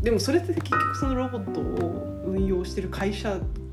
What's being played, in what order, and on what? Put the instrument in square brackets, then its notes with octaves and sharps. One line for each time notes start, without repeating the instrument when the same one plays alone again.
[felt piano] D#6 E6 F#6 A#6